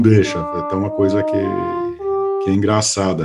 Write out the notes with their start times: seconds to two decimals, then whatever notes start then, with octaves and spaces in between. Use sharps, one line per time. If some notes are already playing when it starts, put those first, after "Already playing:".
0.25 D4
0.82 D#4
1.41 F4
2.00 G4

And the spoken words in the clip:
deixa. É até uma coisa que, que é engraçada,